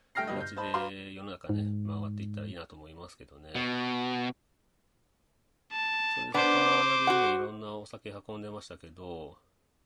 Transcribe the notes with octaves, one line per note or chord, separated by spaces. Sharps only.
G2 A3 G5 F6 A#6 C7
G1 G2 B2 G4 B4 D#5
G6
C5 D#5 A5 B5
F#4 B4 F5 A#5 C6 D6
G#2
B2
A5
B3 D4 C5 D6
F#4 F#5